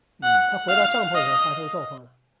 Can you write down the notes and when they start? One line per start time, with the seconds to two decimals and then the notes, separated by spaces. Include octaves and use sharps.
0.23 F#5
0.69 F5
1.15 D#5